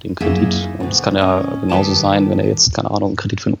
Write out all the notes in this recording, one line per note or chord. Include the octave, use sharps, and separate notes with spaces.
F#2 A#3 D#4 E4 G#4 E5
D2 B2
C#4 D#5
D#3 G3 G4 B4 G5 A5